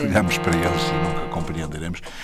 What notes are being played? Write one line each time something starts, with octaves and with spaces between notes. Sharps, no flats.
D#3 F3